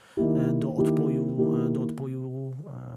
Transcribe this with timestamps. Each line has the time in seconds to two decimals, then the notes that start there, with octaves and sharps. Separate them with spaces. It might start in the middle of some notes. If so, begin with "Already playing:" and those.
0.17 D#3 A#3 E4 G4
0.78 D#3 A#3 E4 G4
1.37 D#3 A#3 E4 G4